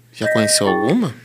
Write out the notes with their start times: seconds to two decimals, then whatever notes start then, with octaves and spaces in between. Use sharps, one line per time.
0.24 D#5 G6 A#6 B6
0.66 E4 G#4 G5 C#6 A6